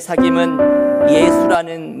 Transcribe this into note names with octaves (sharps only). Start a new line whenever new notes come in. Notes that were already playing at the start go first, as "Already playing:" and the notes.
C4
D4
D4
D4
E4